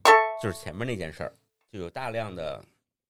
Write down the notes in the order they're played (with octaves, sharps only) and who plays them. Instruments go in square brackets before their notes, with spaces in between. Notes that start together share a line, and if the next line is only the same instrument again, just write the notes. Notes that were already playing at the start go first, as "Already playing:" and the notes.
[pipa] A4 E5 C#6